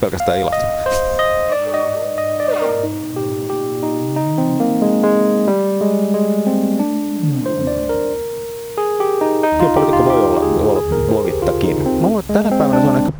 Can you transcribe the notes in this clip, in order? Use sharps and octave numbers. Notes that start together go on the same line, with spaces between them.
F5
D#5
C5
D#5
D5
D#5
D#5
D5
A#4
D#4
G4
G4
D#4
D#4
C4
A#3
G#3
G#3
G3
G#3
G#3
C4
D4
C5
D5
A#4
G#4
G4
D#4
D#4
F4
G4
F4
G4
G#4
G#4
A#4
C5
G4
F4
D#4
C4
G#3
C4
D4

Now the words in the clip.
pelkästään ilahtunut. Kyllä poliitikko voi olla, olla blogittakin. Mä luulen, että tänä päivänä se on ehkä